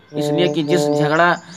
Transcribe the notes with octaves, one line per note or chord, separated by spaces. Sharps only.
D3
D3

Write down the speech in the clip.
اس لیے کہ جس جھگڑا